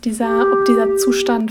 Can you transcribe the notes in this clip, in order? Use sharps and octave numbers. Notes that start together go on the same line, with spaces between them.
G4